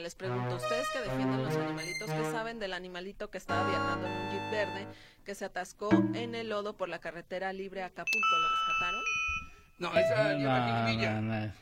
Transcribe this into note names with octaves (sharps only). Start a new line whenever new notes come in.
B2
D#5
C3
D#3
C7
D#3
G#1 C#4 F6
A5
A#2 G3 D#4 E4
E7
E6
E7
D#7
E5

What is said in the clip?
Les pregunto, ¿ustedes que defienden los animalitos, qué saben del animalito que estaba viajando en un jeep verde que se atascó en el lodo por la carretera libre a Acapulco? ¿Lo rescataron? No, esa lleva jiribilla.